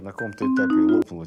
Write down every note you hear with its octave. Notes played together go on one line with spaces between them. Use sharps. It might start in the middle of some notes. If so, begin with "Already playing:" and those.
G6
C4
F#6
D#4
F4